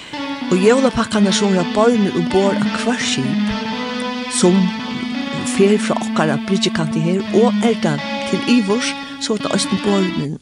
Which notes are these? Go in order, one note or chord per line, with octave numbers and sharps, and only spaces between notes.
D4
C#4
B3
A3
G#3
A3
B3
B3
D4
G#3
A3
B3
G#3
A3
A3
B3
A3
B3
C#4
B3
A3
A3
G#3
A3
C#4
C#4
C#4
C#4
C#4
D4
E4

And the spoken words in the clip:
Og jolapakkene som er barner ombord av hver skip, som fer fra okkara bridgekanti her, og er det til Ivors, så er det Østen Bornen